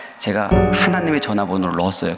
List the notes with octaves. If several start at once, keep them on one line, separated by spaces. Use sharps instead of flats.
A#1 G2 F#3 G#4 D5 F#5